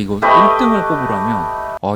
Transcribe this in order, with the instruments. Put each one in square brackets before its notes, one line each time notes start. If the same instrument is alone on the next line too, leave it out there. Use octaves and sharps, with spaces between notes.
[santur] A3 G4 B4 D#5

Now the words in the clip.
이거 1등을 꼽으라면 어